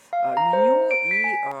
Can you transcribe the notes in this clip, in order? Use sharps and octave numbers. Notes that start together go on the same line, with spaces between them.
F5
A#5
C5
D7
B6
G#5